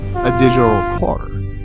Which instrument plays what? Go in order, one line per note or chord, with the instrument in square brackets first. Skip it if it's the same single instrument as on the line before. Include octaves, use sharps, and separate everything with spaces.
[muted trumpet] F4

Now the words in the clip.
a digital recorder.